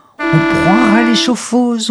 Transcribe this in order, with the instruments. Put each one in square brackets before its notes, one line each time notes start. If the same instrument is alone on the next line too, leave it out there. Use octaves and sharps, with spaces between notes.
[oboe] D4 [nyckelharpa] E4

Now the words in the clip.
On broiera les chauffeuses.